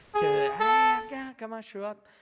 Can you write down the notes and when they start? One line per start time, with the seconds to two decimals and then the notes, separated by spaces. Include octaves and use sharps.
0.14 G#4
0.60 A4